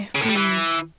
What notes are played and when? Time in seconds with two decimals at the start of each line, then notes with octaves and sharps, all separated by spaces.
0.15 C#3
0.22 A2
0.29 G3
0.36 E3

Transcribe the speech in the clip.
es mi